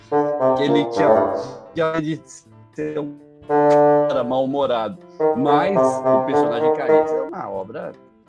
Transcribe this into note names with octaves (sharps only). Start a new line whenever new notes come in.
D3
C3
A#2
G2
A2
G2
D3
D#3
D3
C3
C3
D3
D#3
D#3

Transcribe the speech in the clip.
porque ele tinha, tinha de ser um cara mal-humorado. Mas o personagem Carlitos é uma obra